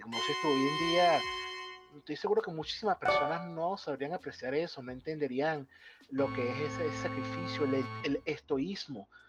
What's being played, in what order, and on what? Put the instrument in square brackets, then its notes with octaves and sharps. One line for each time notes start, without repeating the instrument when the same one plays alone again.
[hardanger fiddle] F#4 C6
[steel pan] D5 F#5
[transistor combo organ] A2 C#6 [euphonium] C4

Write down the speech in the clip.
Como se esto hoy en día, estoy seguro que muchísimas personas no sabrían apreciar eso, no entenderían lo que es ese, sacrificio, el, el estoísmo